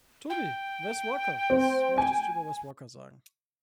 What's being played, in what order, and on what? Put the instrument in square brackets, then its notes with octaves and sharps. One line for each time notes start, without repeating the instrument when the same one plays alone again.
[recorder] G5
[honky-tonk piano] C4
G#5